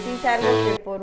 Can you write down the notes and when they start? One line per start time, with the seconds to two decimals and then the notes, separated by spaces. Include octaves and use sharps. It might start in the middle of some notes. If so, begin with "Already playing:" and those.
Already playing: F#3
0.42 A2 A3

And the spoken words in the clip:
sí salgo que por